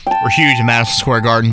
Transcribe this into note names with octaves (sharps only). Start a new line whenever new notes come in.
G5 A5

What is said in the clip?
were huge in Madison Square Garden.